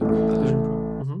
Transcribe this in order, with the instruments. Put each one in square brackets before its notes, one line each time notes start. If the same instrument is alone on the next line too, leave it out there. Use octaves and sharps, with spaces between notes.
[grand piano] A1 A2 E3 A3 E4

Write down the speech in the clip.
Pro, tak. Vision Pro. Mhm.